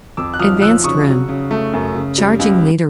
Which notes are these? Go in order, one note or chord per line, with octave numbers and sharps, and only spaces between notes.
F2 D6 E6
F#6
F3 D#6 F6
F3 E6 F#6
C#3 C#6 D#6
F#3
C#3
A3
F#2
C#3
G3
C#2